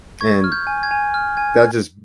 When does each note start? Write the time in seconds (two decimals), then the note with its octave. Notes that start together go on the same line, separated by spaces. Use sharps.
0.21 C#6 G#6
0.44 F6
0.52 G6
0.67 G#5
0.83 G#6
0.91 G#5
1.14 F6
1.37 G#5 G#6